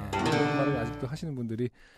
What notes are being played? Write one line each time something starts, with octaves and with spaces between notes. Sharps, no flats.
G2
E2
D#3
D3